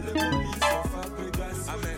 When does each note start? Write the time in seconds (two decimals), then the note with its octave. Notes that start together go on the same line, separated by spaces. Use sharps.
0.15 D#4 A5 G6
0.31 C#3 B5
0.62 D5 E5 G#5 A5 B5 C6